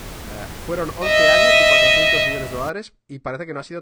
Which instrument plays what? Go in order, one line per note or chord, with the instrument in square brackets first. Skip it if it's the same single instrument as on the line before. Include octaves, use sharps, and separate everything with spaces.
[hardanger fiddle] D#5 E5